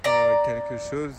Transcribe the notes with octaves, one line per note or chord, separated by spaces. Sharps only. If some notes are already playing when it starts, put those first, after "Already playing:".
D5 A#5